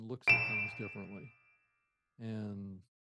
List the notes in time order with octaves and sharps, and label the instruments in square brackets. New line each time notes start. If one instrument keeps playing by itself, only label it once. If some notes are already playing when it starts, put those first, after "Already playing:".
[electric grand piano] D7 E7